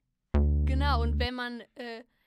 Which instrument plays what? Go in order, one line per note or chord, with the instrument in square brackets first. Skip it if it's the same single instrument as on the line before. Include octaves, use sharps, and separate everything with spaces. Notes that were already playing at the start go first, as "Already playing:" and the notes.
[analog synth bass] D2